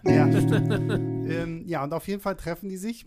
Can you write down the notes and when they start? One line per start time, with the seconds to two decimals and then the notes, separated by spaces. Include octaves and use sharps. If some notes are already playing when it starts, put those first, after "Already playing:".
0.06 A#2 D#3 C#4 E4 F#4